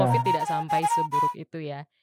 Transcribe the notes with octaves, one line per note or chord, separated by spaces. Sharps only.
A#5
A#5
A#5
G#5
G#5
G#5
A#5
B5